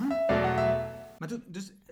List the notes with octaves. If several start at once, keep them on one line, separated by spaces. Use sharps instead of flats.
E5
E2 B2 F#3 A3 D5
F#5
E5